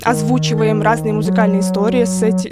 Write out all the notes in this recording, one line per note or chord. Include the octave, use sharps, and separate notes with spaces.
D#3
F#3